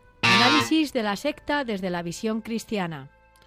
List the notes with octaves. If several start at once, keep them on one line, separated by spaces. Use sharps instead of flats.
A#2